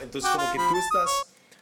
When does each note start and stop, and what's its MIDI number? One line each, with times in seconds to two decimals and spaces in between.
0.24 0.34 66
0.24 0.34 79
0.24 0.34 86
0.38 0.51 65
0.58 0.72 53
0.58 0.72 83
0.74 0.86 81
0.91 1.03 87
1.06 1.19 73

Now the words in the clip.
Entonces como que tú estás